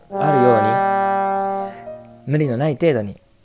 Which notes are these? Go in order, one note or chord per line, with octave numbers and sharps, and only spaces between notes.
G3